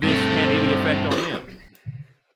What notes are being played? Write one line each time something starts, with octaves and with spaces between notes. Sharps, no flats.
G2 A3 C4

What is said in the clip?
this had any effect on them,